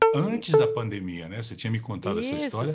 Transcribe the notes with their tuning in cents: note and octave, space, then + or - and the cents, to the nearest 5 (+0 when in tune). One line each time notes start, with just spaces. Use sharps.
A4 +35
A4 -5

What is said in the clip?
Antes da pandemia, né? Você tinha me contado Isso, essa história.